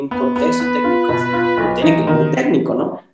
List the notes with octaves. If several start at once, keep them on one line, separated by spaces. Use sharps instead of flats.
B3
B3 B4
B3
F4
B2
F4
B1
D#4
D#3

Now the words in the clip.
un contexto técnico, pues lo tiene que leer un técnico, ¿no?